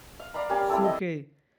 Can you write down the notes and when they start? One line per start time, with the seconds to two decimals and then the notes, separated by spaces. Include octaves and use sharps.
0.20 F5
0.34 D5 F5 A#5 B5
0.49 G3 A#3 C#4
0.68 C4 E4 A4 D5
0.84 D#5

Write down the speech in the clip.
surge,